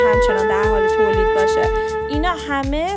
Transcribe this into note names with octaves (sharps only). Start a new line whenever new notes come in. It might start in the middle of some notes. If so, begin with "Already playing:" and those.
Already playing: B4
A4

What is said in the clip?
همچنان در حال تولید باشه. اینا همه